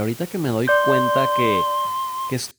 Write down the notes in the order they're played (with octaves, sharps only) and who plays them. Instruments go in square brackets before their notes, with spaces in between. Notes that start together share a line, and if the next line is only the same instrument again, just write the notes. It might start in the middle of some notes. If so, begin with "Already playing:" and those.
[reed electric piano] D5 G6 [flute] C6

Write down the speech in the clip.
ahorita que me doy cuenta que, que es